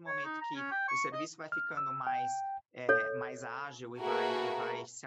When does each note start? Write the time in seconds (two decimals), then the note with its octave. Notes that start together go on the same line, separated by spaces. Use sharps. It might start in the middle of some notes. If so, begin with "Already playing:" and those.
0.07 C#5
0.25 D#4
0.41 A#5
0.55 C#4
0.71 G5
0.88 C#6
1.13 D#5
1.52 F6
1.77 E6
2.07 G5
2.89 A4 C#5
4.00 A3 A#3 F#4 G#4 A#4 B4